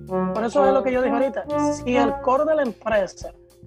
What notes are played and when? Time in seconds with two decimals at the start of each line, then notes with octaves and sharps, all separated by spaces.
0.10 F#3
0.57 G3
1.03 C#4
1.49 D4
1.94 C#4